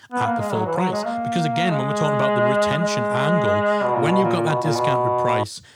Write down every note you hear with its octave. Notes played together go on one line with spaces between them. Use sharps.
B3
A#3
G#3
F#3
E3
F#3
G#3
A#3
G#3
G#3
B2
A#2
B2
A#2
A#2
B2
A#2
B2